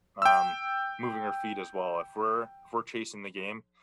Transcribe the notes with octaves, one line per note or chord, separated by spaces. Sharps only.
G5 E6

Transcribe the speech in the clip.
um, moving our feet as well. If we're if we're chasing the game,